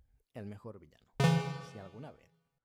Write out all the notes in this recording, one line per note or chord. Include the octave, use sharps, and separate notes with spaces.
C#3 E3